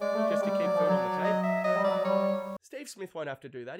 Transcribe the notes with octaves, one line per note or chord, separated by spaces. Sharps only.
G#3 D5
A3
G#3
G3 D5
F#3
F3
F#3
D#5
E5
F#3 D#5
G3
F#3 D5
G3 C#5